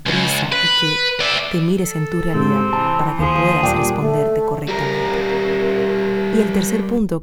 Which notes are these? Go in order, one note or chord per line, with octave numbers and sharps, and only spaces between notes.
C#2
B4
D5 E5
A4
G#2 C3 C4
E3 A5
D#2 F3 G#4
A#2 G3 D4 G5
A3
G3 A#4